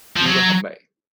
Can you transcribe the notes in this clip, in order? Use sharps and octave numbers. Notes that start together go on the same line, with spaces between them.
F3
F#3